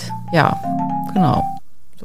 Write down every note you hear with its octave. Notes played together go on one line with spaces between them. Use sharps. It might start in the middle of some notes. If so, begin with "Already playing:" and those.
Already playing: A#2 F3 G#3
A5
G#5
G5
D#3 F#3 A3 C4 F5
A5
G#5
F#5
G5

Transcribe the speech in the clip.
ja, genau.